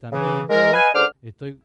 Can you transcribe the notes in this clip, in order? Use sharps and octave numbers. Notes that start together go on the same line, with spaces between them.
C#3 E3
G#3 A#4
B4 D#5 F5 G#5
C#2 D3 C5 D6 F6